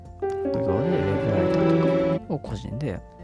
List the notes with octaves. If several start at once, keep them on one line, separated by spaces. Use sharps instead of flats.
G4
C#4
D3 D4 G4
G4
E3 C#4 E4
F#3
G4
C#4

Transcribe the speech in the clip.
副業で Web ライターとか を個人で